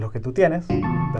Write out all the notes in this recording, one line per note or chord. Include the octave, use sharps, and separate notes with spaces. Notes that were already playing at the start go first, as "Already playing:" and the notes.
F#2 A#2 D3 F#3 F4
E2 A#2 C#3 A5 C#6